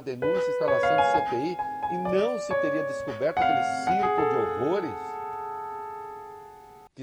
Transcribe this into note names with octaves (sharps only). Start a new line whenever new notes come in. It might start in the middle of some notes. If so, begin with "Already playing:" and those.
B4
C#5
F5
G#5
G#5
G#5
G#5
D5
C#5
F#5
F5
F#5
G#4
A4